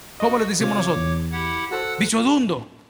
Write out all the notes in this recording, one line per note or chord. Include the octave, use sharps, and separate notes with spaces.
F#4 D#5
C3 F4 C#5 D6
E2
E4 G4 F#5
F#4 A4 C5 F#5 E6 F#6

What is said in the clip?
¿Cómo les decimos nosotros? Bicho dundo.